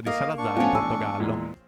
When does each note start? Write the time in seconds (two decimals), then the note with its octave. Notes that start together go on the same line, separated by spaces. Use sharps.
0.07 A#3 A#4 D#5 F5
0.38 D4 C#6
0.57 F3 A3 B3 C#4 F5 G#5
0.75 A1 G#5 E6
1.20 E2 A#2 G#3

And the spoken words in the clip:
di Salazar in Portogallo.